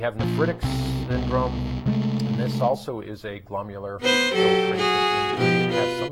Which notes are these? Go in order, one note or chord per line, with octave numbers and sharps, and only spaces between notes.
A#2 F3
B1 C3
C2 B2
C3 G#3 A3
B3 B4 C5
F#3 G4 A4
F#4 G#4
B2 F3 G4
F4 B4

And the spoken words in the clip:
have nephritic syndrome, and this also is a glomerular filtration injury. It has some